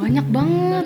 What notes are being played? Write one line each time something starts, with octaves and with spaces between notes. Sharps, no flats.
C#3
E3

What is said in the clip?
Banyak banget.